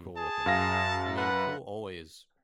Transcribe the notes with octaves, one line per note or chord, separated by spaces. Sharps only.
G#4 A5
F#2 F5 A#6
B4 F#5